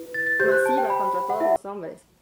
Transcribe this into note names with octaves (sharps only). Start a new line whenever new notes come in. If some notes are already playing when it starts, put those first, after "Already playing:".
Already playing: E4 B4
A6
A6
G4 C5 G6
F#6
A5
G5
B5
F#5
E4 E5